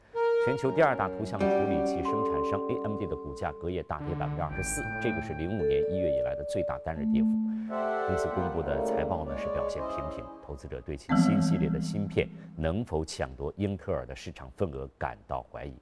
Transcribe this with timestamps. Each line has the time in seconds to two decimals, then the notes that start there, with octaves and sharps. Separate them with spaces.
0.15 A#4
0.62 F#2
1.40 G3 C#4 F#4 D5
2.05 A4 C6
4.00 D3
4.51 G#1 G5
4.84 A2
5.59 A4
5.83 D5
6.96 A3
7.70 G4 A4 C5 D5 E5 F#5
8.30 G3 A#3 B3 F4 F#5 G5
8.58 A2 C#3 G3 A3 A#3
9.25 G#3 C#5 D5
9.77 C#4 E4 C5 D#5
11.09 E3 F3 G3 G#3 B3 C4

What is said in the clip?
全球第二大图像处理器生产商 AMD 的股价隔夜大跌百分之二十四，这个是零五年一月以来的最大单日跌幅。公司公布的财报呢是表现平平，投资者对其新系列的芯片能否抢夺英特尔的市场份额感到怀疑。